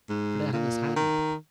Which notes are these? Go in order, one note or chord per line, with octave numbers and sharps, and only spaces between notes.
G#2
A#2
D#3